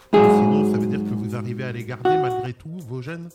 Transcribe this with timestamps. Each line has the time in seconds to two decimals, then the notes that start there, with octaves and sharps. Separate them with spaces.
0.13 G#2 F#3 G#4
2.05 F#4